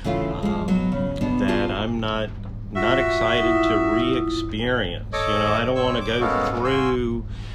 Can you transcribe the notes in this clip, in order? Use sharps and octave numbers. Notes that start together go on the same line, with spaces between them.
C#3 E3 A3 F4
F3 G#3
B2 F#3
C#3
B2 B3 D4
F4 F#4 G#4 A5
F4 F#4 E5
E4 F4 D#6
A4 C#5 D#5 D6
C4 C#5 E6
D6
G#3 A#3 B3 C#4 F#4 A4
F#4 F5 G#5 C6 E6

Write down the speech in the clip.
um, that I'm not not excited to re-experience. You know, I don't want to go through